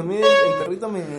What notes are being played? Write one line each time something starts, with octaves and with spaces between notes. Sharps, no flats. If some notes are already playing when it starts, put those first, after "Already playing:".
C#5